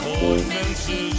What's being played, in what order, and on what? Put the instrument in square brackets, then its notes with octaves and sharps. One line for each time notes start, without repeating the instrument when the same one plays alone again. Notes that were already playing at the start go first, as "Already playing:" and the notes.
[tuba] F2